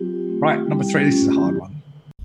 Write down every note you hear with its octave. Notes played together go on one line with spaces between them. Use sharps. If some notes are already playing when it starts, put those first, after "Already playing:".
Already playing: F#3 C4 F4 G4
A3 C4 F4
G3 B3 E4
A3 C#4 F4
F#3 B3 E4 G4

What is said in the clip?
Right, number three. This is a hard one.